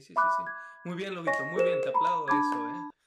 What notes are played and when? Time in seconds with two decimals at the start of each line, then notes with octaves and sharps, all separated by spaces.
0.16 E5 B5 D6 F#6
0.47 G#6
1.27 C#5 D#5 G#5 C#6 A#6
1.56 G#4 A#4 C5 E7
1.94 A#5 B5
2.28 D4 A5 B5 D6 G#6